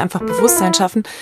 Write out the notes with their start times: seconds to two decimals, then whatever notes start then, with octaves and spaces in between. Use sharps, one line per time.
0.20 A3
0.29 B4
0.38 A#4
0.47 F4
0.56 E4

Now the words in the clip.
einfach Bewusstsein schaffen,